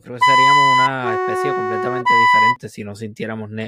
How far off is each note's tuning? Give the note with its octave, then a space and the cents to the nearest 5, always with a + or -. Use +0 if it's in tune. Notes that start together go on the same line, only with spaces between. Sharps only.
B5 +25
F#4 +0
B5 +10